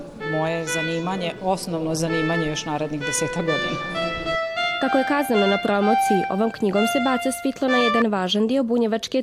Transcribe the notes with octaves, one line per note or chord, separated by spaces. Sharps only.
A4
B4
A4
B4
D5
E5
E5
F5
G5
F5
G5
F5
D5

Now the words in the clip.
moje zanimanje, osnovno zanimanje još narednih deseta godina. Kako je kazano na promociji, ovom knjigom se baca svitlo na jedan važan dio bunjevačke